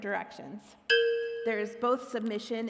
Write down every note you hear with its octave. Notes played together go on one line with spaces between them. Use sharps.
A#4 G6 G#6 E7 F#7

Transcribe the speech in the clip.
directions. There's both submission